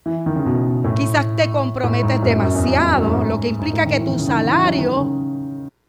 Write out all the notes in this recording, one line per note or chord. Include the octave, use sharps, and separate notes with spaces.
E3
D#3
C#3
B2
A2
A2
G#2
F#2
F#2
E2
F#2
E2
F#2
A2
G#2
G#2
A2
D#3
E3
D#3
C#3
D#3
D#3
E3
F#3
D#3
C#3